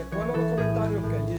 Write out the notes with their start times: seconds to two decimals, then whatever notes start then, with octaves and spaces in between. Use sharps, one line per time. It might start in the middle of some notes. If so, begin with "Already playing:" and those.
Already playing: C#4
0.11 E3 C#5
0.34 E3 A4
0.58 A2 G#4
0.81 G#3
1.03 A2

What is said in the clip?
acuerdo a los comentarios que allí